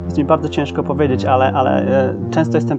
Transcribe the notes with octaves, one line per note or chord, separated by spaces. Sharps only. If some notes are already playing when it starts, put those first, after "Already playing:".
Already playing: F2
G2
A#2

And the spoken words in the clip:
Jest mi bardzo ciężko powiedzieć, ale, ale często jestem